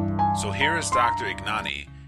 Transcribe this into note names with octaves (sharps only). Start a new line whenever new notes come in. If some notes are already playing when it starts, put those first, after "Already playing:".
Already playing: G2 E3
G#5
A#5
C6
A#5